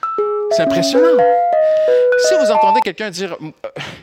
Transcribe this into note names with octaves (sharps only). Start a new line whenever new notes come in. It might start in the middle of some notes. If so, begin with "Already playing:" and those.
E6
G#4
E5
C#4
B4
F5
D#5
B4
F#6
D#5
A5